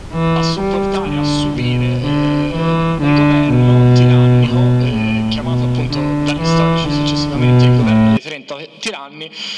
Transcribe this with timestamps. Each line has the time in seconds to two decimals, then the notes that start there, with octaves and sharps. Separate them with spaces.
0.13 E3
0.60 G3
1.09 D3
1.58 B2
2.05 D3
2.54 E3
3.02 D3
3.51 B2
4.48 B2
4.96 A2
5.45 B2
5.93 D3
6.41 E3
6.89 D3
7.38 B2
7.86 A2